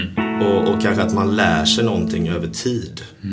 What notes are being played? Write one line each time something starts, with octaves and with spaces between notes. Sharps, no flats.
A3 E4 F#4 A#5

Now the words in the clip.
Och, och kanske att man lär sig någonting över tid.